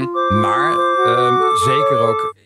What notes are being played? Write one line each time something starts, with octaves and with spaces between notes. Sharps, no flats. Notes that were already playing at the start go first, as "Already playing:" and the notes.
Already playing: F4
C5 D6
F4
F4
C5
F#4
F#4
A4
A4
C#5
A4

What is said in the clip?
Maar ehm, zeker ook